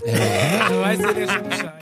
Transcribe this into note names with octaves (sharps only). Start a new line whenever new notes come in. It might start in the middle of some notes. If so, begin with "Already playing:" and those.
Already playing: A#4
B2
G#3
G#3
C#5
B2 B4
F#3 A#4
F#3 B4
B2 G#4
B2 F#4
G#3
B2 C#4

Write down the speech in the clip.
Ja, da weiß jeder schon Bescheid.